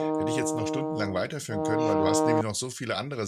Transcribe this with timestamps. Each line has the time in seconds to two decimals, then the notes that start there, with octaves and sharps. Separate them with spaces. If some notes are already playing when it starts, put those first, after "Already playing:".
Already playing: D#3
1.51 D#3